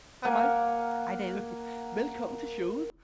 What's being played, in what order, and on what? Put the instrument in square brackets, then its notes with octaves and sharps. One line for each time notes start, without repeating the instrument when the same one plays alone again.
[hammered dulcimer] A#3 F5 F#5 G#5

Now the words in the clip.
Hej Mike. Hej David. Velkommen til showet.